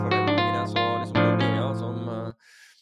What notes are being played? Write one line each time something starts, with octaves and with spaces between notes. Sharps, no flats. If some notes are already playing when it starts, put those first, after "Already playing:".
Already playing: G#2 F3
F#4
D4
F4
F4
A2 F3 D4
C#4